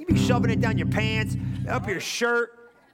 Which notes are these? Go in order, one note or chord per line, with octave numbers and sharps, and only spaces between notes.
B1 G2 C3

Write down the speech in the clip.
You'd be shoving it down your pants, up your shirt.